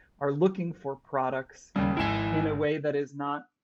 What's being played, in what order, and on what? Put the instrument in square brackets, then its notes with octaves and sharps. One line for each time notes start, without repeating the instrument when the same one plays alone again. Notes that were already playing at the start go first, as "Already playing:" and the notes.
[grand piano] D#2 C#3 [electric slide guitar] G3
[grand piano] G#1 G#3 E7 [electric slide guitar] E4 G#5